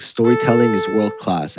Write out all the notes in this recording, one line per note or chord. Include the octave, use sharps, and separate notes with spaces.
A4